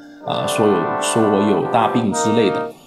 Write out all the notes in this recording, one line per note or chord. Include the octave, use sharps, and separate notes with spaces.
D3 G3 A3 B3 C4 D4
C3 F3 B3 D4 G4
A#3 D#4 A#4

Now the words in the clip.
啊，说有说我有大病之类的